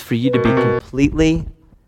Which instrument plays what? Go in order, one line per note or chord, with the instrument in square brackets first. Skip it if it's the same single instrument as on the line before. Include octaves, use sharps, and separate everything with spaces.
[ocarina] B4
[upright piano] B2 [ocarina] A#4
[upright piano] C3
B2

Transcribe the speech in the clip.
for you to be completely